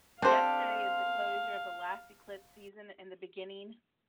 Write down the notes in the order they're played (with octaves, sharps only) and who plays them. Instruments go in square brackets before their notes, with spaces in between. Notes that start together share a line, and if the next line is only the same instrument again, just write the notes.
[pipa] C4 C5 [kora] D4 G4 A4 [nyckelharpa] F5